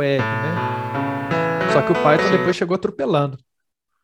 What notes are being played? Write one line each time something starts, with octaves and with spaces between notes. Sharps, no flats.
A2
B2
C#3
E3
F#3
A3
B3
F#3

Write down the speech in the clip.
R, né? Só que o Python Sim. depois chegou atropelando.